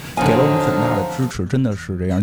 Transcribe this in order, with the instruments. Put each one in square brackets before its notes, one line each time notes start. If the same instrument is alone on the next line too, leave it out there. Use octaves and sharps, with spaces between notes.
[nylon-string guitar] D3 D#4 G#5 [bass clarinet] F3 [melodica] F#3 D#5 F5